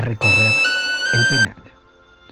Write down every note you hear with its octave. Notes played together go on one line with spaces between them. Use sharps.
E6
F#6
G6